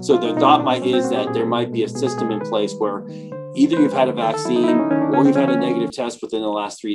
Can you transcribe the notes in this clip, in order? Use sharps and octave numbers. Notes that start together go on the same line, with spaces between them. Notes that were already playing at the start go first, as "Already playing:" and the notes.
Already playing: B2 F#3
A3 F4
D#4
B2 D#4
C#4
A#2 D4
C4
G3 C#4
C4
A#3 F#4
G4
A#2 G#4
A4
B2
G#3
B2 G#4
G#4
G#3 G#4
A4
D#3 B4
G3
A#3
D#3
D3 C5
F3
C5
G#3 B4
D3
D#3 A4
A4
F#3 E4
D#4
E4
A#3 D#4
C#4
D#3 C#4
D4
D3 C#4
C4
F3 C#4
C#4
A#3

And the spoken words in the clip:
So the thought might is that there might be a system in place where either you've had a vaccine or you've had a negative test within the last three